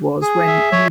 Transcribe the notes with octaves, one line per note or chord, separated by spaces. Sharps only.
G#4
E5
C#5